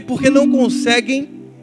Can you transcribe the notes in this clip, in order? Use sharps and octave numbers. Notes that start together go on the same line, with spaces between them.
C#4
D4
B3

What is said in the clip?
Porque não conseguem